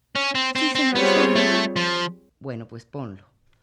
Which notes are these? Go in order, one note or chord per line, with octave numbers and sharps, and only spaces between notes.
C#4
C4
C4
C4
G3 B3 C4 F4 G#4 C#5
A3
F3